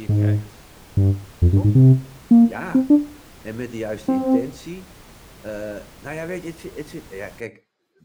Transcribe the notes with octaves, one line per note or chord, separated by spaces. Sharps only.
G#2
G2
F2
G2
G#2
C3
A#3
C4
D4
C4